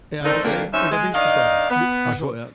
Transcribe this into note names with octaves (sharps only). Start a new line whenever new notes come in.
A3 C4 D4 D#4 A#4
F2 A3 A#3 D4
F#2 C4 C#4 D#4 E5
G#3
D#3 D4 D#4 D#5 F5
B3